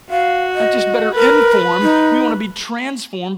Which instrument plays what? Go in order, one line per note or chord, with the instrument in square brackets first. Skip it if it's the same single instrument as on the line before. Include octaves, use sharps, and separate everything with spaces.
[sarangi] F#4 [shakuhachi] F5
[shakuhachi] D#5
[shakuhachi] A#4 [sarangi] B4
[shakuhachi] D#4